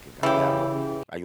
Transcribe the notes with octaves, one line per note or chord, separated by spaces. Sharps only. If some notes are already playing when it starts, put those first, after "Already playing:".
C#3 E3 G4